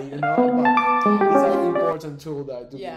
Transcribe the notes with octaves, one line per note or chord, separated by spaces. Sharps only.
F5
B3
A5
D6
G#3
G4
C#4
F4
D5